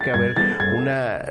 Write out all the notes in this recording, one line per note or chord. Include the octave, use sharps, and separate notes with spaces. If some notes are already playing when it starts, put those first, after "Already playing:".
A6
G2 G#6
E3 G3 B3 A6
G2 G#6